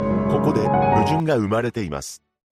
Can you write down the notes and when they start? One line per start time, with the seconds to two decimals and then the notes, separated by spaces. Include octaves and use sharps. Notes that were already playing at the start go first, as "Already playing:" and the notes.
Already playing: G#1 F#2 C#3 G#3 C#5 C6
0.10 F#2
0.31 C#3
0.52 G#3
0.65 G#5
0.71 G#1 F#5
0.82 G#5
0.92 F#2 A#5